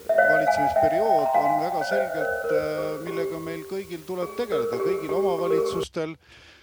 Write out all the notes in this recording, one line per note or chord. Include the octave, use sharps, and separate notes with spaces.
E5
C#5 F5
F5 G#5
E5 G5
E5 G5
C6
A#5
F5 G#5
F5
G5
C#5 F5
C5 E5
A#4 C#5
A#4
C5
G#4
G4
G#4
A#4
G4
G#4
G4
G4
A#4
G#4
G4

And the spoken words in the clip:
valitsemisperiood on väga selgelt, millega meil kõigil tuleb tegeleda, kõigil omavalitsustel